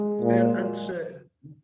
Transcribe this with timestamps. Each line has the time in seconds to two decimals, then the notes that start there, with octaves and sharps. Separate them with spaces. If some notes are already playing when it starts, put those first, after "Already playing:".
Already playing: G#3
0.22 A#2